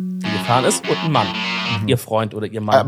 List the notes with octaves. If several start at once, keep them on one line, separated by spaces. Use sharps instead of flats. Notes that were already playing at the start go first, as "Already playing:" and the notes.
Already playing: F#3
F#2
F#2
F2
F#2
A2
A2
A#2
A2
A#2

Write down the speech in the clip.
die gefahren ist und ein Mann. Ihr Freund oder ihr Äh, Mann.